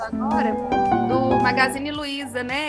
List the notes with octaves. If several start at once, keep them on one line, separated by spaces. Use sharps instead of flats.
A3
B3 G#5
B3
G3 G5
A#2 F#5
A#2 G5
G3 G#5
B3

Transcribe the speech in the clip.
agora, do Magazine Luiza, né?